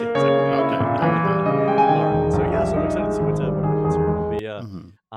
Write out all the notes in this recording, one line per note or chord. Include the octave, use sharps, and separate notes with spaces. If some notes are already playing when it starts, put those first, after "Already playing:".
Already playing: A#3
C#3 C#5
C#3
E4
A#2
E3
G3
C#3 D#5
G#3 G5
G#5
D#3 G5
E1
A#1
G3 E5
D#4
G#3
G#1
G3
D#3 G#4
E2 G#4
G#3